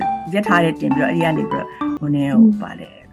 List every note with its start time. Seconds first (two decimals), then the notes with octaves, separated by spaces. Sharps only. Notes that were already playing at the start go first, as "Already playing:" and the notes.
0.01 A3 G5
0.46 D4 A4 A5
0.91 C4 A5
1.21 A5
1.36 F#4 A4
1.51 B5
1.81 D4 D6